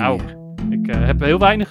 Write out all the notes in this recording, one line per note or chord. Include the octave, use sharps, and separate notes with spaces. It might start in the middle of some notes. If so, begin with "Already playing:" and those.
E3
F3 A3
B1 E2
C#2
A1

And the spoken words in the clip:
Nou, niet meer. Ik eh, heb heel weinig